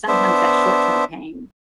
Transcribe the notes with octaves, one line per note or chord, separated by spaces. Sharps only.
B3 D4 C5 E5